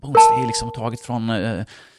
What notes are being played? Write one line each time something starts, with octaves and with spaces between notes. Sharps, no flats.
A#4 A5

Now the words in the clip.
Bones, det är liksom taget från uh,